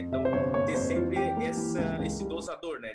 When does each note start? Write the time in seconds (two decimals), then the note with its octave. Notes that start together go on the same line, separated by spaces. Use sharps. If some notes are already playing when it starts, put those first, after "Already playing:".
Already playing: F2
0.12 C3 E5
0.25 C5
0.33 G1 C#5
0.54 A#3 C#5
0.75 F2 C5
0.96 E3 F4
1.16 E3 G4
1.37 A#3
1.57 E3
1.78 C#2
1.99 C#2
2.20 G3